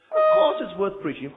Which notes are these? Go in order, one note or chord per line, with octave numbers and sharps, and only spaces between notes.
D#5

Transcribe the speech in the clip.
Of course it's worth preaching. Of